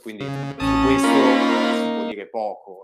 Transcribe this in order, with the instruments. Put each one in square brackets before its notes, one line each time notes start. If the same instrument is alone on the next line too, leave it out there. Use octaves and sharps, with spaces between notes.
[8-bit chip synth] C#3
[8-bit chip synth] A1 A5 D#6 [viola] C#4
[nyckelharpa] A#3 D#4 [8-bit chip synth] F4 A#4 B5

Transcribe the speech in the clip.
Quindi su questo eh, si può dire poco.